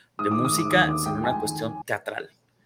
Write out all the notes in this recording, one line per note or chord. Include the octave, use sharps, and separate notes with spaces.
G#2 D#6
D#3 D6
D#6
G#2 D6
D#2 D#6
D3 D6
G#3 G5
F2 G#5
D#3